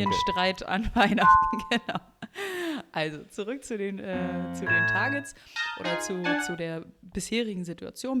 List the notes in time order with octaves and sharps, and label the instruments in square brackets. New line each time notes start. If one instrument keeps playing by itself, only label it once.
[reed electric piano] B5
[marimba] A5 C6 F#6
[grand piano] F2
[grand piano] A2 [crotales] G#6 E7
[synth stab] A5 A#5 D#6 F6 G6 A#6
D#4 F4 G#4 G#5
D4 F#5 G#5 A5
F#5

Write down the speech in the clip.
Familienstreit an Weihnachten, genau. Also zurück zu den, äh, zu den Targets oder zu, zu der bisherigen Situation.